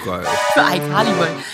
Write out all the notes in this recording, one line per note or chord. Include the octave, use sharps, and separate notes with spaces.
D5 D#5 F#5 G#5 A#5 B5
D3
A#2 C#3 F#4 D5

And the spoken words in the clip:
Geil. Für iCarly, weil,